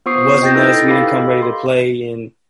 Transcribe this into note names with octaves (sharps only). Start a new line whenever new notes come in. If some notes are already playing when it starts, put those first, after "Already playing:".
B3 F4 C5 C#6 D#6 C7
D#5 G5 G6 A6 A#6
D#4 E4 A4 B4 D#5
G4 A4 F5 B5
C6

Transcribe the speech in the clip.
wasn't us. We didn't come ready to play, and